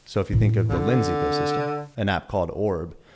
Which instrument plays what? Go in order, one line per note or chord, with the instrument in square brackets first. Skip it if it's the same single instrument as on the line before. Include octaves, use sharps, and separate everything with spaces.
[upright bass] A2
[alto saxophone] D3 [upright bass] C4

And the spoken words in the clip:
So if you think of the Lens ecosystem, an app called Orb,